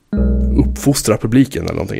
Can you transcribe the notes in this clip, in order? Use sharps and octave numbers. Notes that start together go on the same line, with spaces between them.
B1 G#3